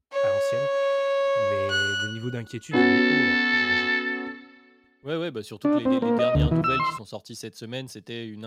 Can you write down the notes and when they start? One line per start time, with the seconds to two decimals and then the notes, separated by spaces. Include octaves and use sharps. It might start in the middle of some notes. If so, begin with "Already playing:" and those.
0.13 C#5
1.71 F#6
2.73 B3 C#4 F#4 A4
5.65 D4
5.85 C4
6.02 A#3
6.19 D#5
6.35 D2
6.51 E3
6.64 E6
6.80 C6